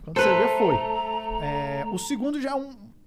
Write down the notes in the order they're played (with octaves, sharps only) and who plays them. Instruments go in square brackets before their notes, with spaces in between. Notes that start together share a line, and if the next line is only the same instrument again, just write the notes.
[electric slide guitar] A3 A4 [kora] B4 C5 [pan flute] A#5